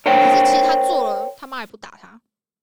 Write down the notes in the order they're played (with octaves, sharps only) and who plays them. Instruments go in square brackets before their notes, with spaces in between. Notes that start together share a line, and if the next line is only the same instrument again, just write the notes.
[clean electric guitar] A#4 C5 C#5 F#5 G5